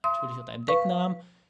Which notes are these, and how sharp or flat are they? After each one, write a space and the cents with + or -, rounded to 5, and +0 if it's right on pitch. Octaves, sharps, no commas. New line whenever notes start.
E5 +40 C6 +0 D#6 +35
B4 +5 F5 -20 C#6 +0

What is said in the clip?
natürlich unter deinem Decknamen,